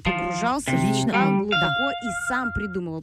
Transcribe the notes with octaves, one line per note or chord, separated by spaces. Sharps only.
F3
C3
G3
F5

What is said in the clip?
погружался, Лично вникал он, глубоко да. и сам придумывал.